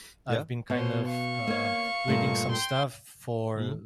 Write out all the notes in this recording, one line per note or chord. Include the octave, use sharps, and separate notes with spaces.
B2 C5 C#5
F5 C#6
A#3 C#5
G2 A#2 A3
G5 C6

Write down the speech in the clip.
I've yeah. been kind of, uh, reading some stuff for mm.